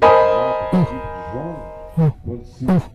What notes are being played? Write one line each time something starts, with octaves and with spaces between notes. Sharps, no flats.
A#4 C5 D#5 G#5 A5 B5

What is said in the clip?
chamado livro de Jonas, quando se